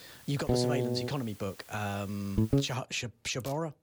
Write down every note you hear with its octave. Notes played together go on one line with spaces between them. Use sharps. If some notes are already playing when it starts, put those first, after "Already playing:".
B2
A2
C#3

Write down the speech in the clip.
you've got the surveillance economy book, um, Shabora.